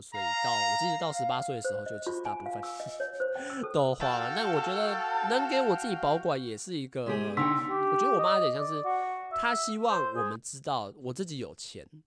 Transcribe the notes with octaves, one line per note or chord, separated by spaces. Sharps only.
F5 A#5
C5
D#5
F4
G#5
F5
E6
D#5
C#5
C5
G5
E6
A4
F#4 A4 F5 G5
G#3 G4 G#4
D3 D#4 G5 C6 E6 B6
G4
D#5
D5
F#4
E5
C5
G#4